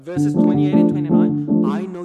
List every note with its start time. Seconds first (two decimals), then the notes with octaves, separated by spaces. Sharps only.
0.16 D3
0.34 F3 A3 D4
0.54 D3
0.72 F3 A3 D4
0.91 D3
1.09 F3 A3 D4
1.28 D3
1.48 F3 A3 D4
1.65 G#3